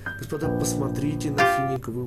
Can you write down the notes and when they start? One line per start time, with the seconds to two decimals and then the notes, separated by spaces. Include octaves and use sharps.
0.06 G6
0.43 A#1 B4
1.38 F4 G4